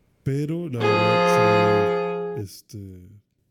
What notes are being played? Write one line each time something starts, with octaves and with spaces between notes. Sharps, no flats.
F3 G#4